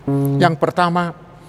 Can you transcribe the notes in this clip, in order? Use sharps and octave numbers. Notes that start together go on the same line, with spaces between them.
C#3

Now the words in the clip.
Yang pertama,